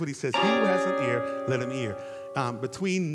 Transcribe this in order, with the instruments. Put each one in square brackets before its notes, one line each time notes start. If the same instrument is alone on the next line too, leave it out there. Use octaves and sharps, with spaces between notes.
[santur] C#4 G4 [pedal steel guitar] G#4 D5 A#5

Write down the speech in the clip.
what he says He who has an ear, let him hear. Um, between